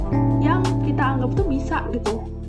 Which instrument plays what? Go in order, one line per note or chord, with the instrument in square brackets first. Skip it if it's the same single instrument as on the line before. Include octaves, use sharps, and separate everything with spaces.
[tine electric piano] A#2 C#4 D#4 A5